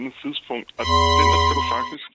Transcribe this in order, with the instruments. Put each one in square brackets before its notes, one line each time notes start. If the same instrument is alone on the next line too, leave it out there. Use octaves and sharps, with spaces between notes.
[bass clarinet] E2 [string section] B5 C6